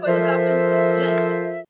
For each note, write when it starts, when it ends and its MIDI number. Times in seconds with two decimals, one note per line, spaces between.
0.07 1.61 53
0.07 1.61 65
0.07 1.61 69
0.07 1.61 70
0.07 1.61 72
0.07 1.61 76